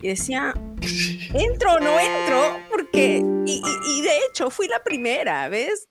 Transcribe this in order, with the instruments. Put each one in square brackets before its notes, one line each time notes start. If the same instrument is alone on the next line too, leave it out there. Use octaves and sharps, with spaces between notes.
[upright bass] D3 C4
A3
E3 F3
G1 C#2
[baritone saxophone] F3
[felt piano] G3 D4 F4 G4
D6 E6 C7
D#7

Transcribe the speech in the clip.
Y decía, ¿entro o no entro? Porque, y, y, y de hecho fui la primera, ¿ves?